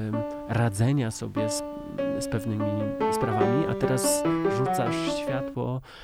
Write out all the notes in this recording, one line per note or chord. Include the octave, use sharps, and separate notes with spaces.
D4
D4
C#4
D4
C#4
A3 A4
G4
F#4
G3 G4
G3 G4
D4
E3 E4
G3 G4
F#3 F#4
E3 E4
D4
C#4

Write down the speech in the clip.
radzenia sobie z, z pewnymi sprawami, a teraz rzucasz światło